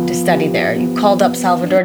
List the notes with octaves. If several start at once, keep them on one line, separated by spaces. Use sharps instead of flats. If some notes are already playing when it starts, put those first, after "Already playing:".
Already playing: F3 B3
G4
B3
B3
D4